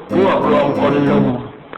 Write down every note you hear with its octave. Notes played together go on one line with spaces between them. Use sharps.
G#3 C4 E4
E3
G#3 C4 E4
E3
G#3 C4 E4
E3
G#3 C4 E4